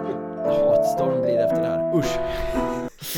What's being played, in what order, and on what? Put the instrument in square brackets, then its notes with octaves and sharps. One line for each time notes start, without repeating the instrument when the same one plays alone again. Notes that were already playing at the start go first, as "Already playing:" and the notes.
Already playing: [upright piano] G2 F3 A3
[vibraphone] E5
[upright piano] E2 D3 A3 E4 [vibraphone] D5
[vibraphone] D5
E5
F5
[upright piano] E3 G3 C4 [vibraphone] C5
[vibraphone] C5
D5
E5
[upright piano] E3 B3 E4
B2 B3 F4 B4
C2 B2 B3 E4 B4